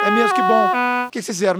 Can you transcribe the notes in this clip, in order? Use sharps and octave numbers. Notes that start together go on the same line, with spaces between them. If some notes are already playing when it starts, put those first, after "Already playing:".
Already playing: G#4
F#4
B3